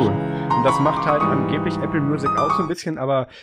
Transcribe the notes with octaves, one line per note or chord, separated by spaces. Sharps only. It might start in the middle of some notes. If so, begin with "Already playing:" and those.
Already playing: C#2 C#3 E3 A#5
A#5 C6
B5 C#6
A#5 C6
C6 D6
C#6 D#6
G#2 E3 G3 C#6 D#6
D#6
D6
C#6 D#6